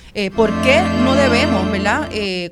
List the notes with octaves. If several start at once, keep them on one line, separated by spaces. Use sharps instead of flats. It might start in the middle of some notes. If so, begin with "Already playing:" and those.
F2 A3 D4 F4 E5 G6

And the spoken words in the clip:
eh, por qué no debemos ¿verdad? Eh,